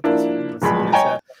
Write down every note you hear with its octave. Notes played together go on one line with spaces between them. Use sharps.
F3 A#3 D4 E4
D1 A#1 G#3 B5
C#5 D#5 G5 G#5 A#5